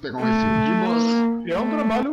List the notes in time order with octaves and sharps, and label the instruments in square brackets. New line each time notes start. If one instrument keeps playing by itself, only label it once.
[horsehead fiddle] A3
A#3
A3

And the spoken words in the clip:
pegar um refil. De boas. É um trabalho